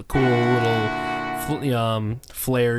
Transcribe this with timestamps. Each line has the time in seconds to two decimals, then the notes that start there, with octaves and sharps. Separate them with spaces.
0.14 A#2 D3 E4 F#4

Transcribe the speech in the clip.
a cool little fl- um, flare